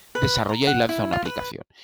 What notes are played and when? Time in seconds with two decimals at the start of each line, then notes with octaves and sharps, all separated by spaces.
0.15 B4
0.49 A#5
0.67 F#5
0.89 E4
1.13 F4
1.25 B4